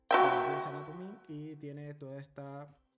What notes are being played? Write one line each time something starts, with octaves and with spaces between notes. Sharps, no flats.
F#4 E5 G5